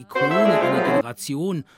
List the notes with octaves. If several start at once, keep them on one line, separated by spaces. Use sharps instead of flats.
F#4 C5
E4 A4 E5
G#3 A3 D4 F4 G#4
G3 C4 F4
F3 F#3 A3 B3
D3 E3 C4 C#4 E4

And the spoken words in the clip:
Ikone einer Generation,